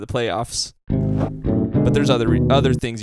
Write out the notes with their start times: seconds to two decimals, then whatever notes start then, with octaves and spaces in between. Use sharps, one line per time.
0.90 G#1 C3
1.45 B1 F#2 A2
1.74 B2 D3 G3 G#3
2.27 D#2 B2